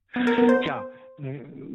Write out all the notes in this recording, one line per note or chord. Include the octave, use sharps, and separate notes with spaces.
B3
A#4
B3
C5